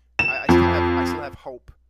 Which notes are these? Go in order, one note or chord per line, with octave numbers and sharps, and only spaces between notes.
E7
F2